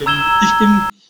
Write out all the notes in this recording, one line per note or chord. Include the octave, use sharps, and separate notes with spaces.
A#5 E6 G#6 E7 G7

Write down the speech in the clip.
Denn ich bin,